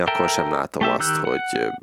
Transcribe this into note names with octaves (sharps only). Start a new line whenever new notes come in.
A4 A#4 E5 G5
A3 G4 E5
D#3 G4 E6 F#6 G6
F#5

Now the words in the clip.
akkor sem látom azt, hogy